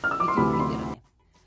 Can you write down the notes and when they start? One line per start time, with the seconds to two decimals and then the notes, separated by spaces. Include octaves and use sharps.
0.04 F6
0.11 E6
0.20 D6
0.28 C6
0.37 D2 C3 E3 B5
0.53 B5
0.60 C6